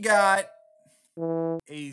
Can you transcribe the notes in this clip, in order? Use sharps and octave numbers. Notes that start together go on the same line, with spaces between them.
D#5 E5
E3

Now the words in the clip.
got a